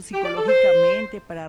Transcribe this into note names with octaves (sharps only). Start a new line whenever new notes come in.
G4
D5
A4
C5